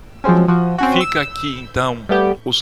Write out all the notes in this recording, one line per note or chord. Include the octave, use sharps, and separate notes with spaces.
F3 F#3 G#3 C4 C#4
F3 F#4
C4 C#4 F#4
E6
G3 A3 B3 G4